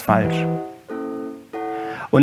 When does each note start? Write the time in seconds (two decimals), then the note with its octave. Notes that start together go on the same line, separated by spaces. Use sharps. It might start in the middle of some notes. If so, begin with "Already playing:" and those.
0.08 F#3
0.24 E3 E4 G4 C5 D#5 F#5
0.88 A#3 C#4 E4 A4 C5
1.53 E4 A4 C#5 F#5